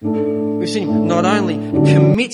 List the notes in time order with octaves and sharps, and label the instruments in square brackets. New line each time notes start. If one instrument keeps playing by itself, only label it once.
[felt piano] A2 A3 D4 A4
A2 A3 D4 A4
F#2 D3 G3 D4 F#4